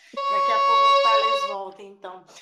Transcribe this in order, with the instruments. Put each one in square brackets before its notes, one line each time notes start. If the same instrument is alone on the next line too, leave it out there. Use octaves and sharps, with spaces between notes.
[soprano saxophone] C#5